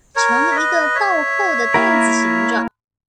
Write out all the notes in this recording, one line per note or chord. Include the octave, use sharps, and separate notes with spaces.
A#4 C#5
E5
B4 D#5
C#5 E5
A#3 E4 A#4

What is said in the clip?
呈一个倒扣的袋子形状，